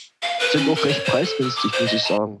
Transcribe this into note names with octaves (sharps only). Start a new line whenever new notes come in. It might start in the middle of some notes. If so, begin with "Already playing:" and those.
F5
B4
C#4
A#4
C#5
C5
A4
E6
D6
C5
D#5
A5